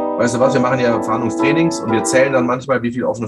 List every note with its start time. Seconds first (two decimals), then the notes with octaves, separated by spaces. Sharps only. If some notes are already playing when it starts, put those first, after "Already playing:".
Already playing: G3 B3 D#4
0.40 G3 B3 D#4
0.90 C#4 E4 A4
1.39 C#4 E4 A4
1.88 E4 G4 A#4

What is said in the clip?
weißt du was, wir machen ja Verhandlungstrainings und wir zählen dann manchmal, wie viele offene